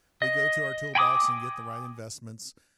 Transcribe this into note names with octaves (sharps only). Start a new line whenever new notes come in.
D#5
G5 G#5 B5 D6 D#6